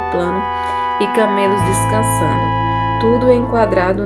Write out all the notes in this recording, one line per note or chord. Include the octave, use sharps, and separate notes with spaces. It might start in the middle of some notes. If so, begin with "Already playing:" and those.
Already playing: B3 F#4 F#5 A5
G#5 B5
A3 F4
A5 C#6